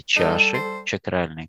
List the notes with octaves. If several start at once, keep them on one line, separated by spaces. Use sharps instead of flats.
G3 D#4 A4
C5